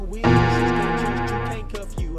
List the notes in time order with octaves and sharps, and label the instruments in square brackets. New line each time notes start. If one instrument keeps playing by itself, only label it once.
[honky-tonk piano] E2 A#2